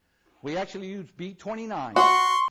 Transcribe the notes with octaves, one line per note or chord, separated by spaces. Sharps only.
F#4 C6 C#6